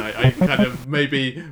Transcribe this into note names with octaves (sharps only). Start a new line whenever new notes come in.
C3
F#3
G#3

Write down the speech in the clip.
I, I kind of maybe